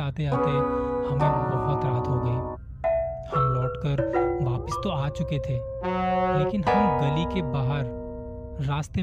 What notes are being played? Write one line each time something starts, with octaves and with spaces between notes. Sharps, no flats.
B3 C#4 G#4 B4
D3 F#3 D4 D#4
A2
F2
E5 F#5 A5
G#4 B4 C#6 E6
B4
E4 C#5 D5
F4 B4 F#5 G5
D6
F#3
B3 A#4 D5 D#5 G#5 A#5 B5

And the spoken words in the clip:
आते आते हमें बहुत रात हो गई। हम लौटकर वापस तो आ चुके थे, लेकिन हम गली के बाहर रास्ते